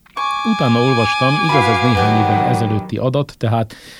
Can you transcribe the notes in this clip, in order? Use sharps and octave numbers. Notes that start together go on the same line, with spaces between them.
G#5 C#6 D6
F#4 B4 F5 B5
D#3 F#3 G4 B4 F#5